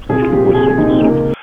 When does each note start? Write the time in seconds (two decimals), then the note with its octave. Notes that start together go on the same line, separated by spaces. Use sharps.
0.09 C2 G#4
0.22 F4
0.32 A#2 F3 G4
0.55 C2 G#4
0.66 G#4
0.78 A#2 F3 D#4
0.89 C4
0.99 C#2 A#3